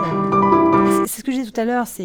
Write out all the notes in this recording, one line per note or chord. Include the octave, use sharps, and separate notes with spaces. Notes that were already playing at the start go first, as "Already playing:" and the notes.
Already playing: E3 E4 D6
G3
G3 D6
B5
E4 D6
G3 D6